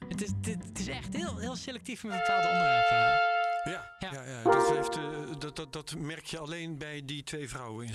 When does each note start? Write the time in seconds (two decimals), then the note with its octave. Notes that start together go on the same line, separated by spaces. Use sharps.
0.02 B3
0.14 G3
0.28 G2
0.46 F3
0.60 A3
0.75 B1
0.92 D2
1.04 G3
1.15 G#3
1.27 F2
1.44 F3
2.11 A4 F5
4.46 F4 G4 A#4